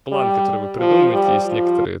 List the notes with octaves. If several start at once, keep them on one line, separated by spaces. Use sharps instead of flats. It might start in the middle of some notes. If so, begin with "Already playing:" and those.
G3
F3
G3
F3